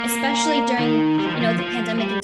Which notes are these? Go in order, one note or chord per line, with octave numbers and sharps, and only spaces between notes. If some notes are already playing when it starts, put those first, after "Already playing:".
Already playing: A#3
D#3
G3
F3
D#3
F3
F3
G3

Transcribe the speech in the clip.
especially during you know the pandemic and